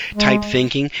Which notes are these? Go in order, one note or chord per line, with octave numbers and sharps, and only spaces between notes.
G#3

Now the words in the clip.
type thinking.